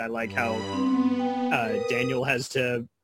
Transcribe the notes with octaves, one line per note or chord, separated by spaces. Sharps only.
G2 B5
B3 C4
G5
A#4 B4 D#6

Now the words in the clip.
I like how uh, Daniel has to